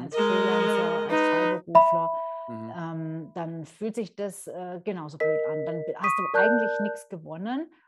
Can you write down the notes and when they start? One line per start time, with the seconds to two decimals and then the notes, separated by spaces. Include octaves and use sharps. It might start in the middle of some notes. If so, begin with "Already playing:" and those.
0.13 G#3 A#4 D#5
1.09 D#4 B4
1.75 E5 B5
5.20 A#4 D#5 B6
6.03 C#6 D#6 B6 D#7
6.34 A#4 D5 A5 F#6 G6